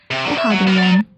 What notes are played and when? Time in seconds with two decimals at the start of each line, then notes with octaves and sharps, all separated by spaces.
0.11 C3
0.25 F#3 D5
0.38 E5
0.50 F#3
0.67 B3 A#4
0.78 D5 A#5